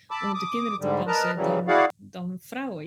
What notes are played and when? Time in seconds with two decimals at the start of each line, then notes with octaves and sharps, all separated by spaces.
0.11 A5 B5 D6 E6
0.34 D6 D#6
0.80 G#2 D3 G3
1.07 A#4 B4 D#5 A5 A#5
1.36 C#3 E3 F#3 G3
1.68 E4 F#4 G#4 D5 F5 F#5